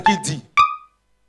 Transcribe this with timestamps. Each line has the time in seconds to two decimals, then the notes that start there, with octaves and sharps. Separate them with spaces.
0.06 A5
0.57 D6 D#6